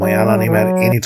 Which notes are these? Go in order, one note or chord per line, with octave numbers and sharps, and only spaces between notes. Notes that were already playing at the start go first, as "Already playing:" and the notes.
Already playing: F#3
G#3
F#3
E3
F#3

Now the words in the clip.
ajánlani, mert én itt